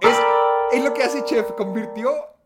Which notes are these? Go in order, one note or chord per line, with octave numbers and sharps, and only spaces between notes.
A4 A#4 D5 G5 B5